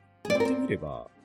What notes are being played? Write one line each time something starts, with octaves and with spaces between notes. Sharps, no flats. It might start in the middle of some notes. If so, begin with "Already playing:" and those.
G#4
D5
C4
A#4
C4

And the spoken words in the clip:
言ってみれば、